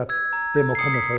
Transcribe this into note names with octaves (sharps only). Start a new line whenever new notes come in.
E6 G#6
A#5
G6
C7
D#6 C#7
B6